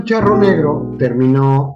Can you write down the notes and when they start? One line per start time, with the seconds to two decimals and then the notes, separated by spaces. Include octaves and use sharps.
0.20 B1 B2 G#3
0.32 G4
0.42 G#4